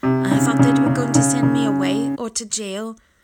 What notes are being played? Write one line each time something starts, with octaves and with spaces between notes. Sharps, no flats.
C3
C#3
C#3
C#3
C#3
C#3